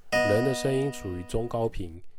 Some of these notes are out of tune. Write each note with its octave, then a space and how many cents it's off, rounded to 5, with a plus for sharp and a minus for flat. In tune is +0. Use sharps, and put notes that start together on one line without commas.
B3 -20 D#5 +0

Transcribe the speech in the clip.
人的声音属于中高频，